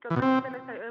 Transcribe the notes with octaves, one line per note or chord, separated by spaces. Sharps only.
E3
B2
C4